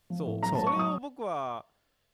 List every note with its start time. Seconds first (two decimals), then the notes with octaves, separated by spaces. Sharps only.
0.10 F3
0.26 A2
0.42 F#3 A#5
0.55 F#3 A5
0.67 C#6
0.76 F#3 D#6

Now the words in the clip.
そうそうそれを僕は